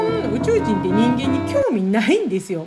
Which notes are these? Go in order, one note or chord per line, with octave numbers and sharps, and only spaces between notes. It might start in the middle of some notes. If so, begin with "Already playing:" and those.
Already playing: F3 E4
F1
C#3
F1
C#3 D#4
C#3
C#3 D#4
F1
G2 E4